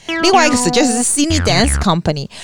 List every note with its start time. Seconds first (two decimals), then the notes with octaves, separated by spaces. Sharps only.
0.09 E4
0.33 B3
1.30 F2
1.49 C#3
1.64 C#2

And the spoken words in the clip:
另外一个 suggest 是 Sydney Dance Company。